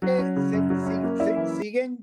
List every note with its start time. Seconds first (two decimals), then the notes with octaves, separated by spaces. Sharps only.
0.02 F#3
0.18 C#4
0.36 C#3
0.53 F#2
0.70 F#3
0.86 C#4
1.04 A#3
1.20 E4
1.36 E3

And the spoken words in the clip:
que se, siguen